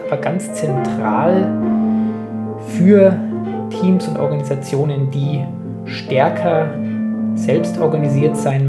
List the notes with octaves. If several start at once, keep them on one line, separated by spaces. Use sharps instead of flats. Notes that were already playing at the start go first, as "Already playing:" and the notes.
Already playing: A3 C5
A3
D5
A3
D#5
A3
G4
A2 F4
A3
D#4
A2
D#4
A3
A2 F4
A3
A3
A2
A3
A2
A2
A2
C3 F4
G4
C3 A4
C3 A4
A3 A#4
C3 C5
A3
F3
C3
C3
F3
F3
C3
C3
A3 D#5
F3 D#5
A3 D5
A2
A2
A2
F3
F3 D5
F3 F4
A2 D4
A2 F4
A4